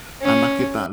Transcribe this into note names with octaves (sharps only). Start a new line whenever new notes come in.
C#4